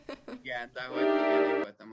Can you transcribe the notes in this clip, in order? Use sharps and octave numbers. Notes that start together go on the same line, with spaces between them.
D4 D#4 G4 A#4 D5 E5